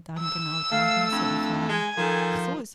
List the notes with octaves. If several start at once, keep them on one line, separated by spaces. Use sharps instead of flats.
E6
A3 F5
F2 D4
G#3 G#5
D#3 F3 A4